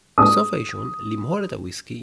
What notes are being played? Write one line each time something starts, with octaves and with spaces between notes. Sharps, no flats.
D#6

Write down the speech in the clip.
בסוף העישון למהול את הוויסקי